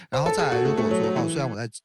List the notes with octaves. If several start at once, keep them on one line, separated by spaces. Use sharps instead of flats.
C5
A4
G#4
F#4
A3
A3
F#3
F#3
E3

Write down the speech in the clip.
然后再来，如果说哦，虽然我在